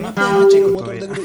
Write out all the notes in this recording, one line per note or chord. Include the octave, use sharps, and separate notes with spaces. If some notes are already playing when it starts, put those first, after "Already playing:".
G3